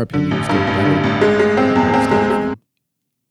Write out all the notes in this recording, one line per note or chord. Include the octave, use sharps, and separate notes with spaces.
D3
A1
G2
A1
D3
A1
G#3
G#3
C4
E2
C4
G#3
G#3